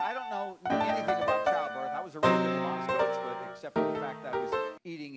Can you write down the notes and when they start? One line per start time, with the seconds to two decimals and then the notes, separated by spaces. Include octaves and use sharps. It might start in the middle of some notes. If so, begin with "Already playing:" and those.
Already playing: F#5 A5
0.65 F#5
0.70 A2 A3 D4 D#5 G5
0.80 A5
0.89 D#5 G5
1.08 D5 F#5
1.21 D5
1.28 C5 D#5
1.46 D5 F#5
2.23 C3 F#3 C4 C5 D#5
2.89 C5
2.99 A#4 D5
3.76 D#3 A3 D#4 G4 A#4
3.95 A4
4.33 G4 A#4
4.52 A4 C5